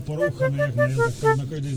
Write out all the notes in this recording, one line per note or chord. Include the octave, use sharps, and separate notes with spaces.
D5
C5
D5
D5
A#4
A4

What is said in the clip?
porouchaný, jak nejel, tak každý- na každé